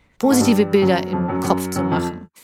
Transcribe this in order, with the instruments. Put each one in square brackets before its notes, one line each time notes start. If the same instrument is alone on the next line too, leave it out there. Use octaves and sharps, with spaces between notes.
[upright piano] A3
G#2 G#3
G2 G3
F#2 F#3
F2 F3
F#2 F#3
F#2 F#3
F#2 F#3
F2 F3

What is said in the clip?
positive Bilder im Kopf zu machen.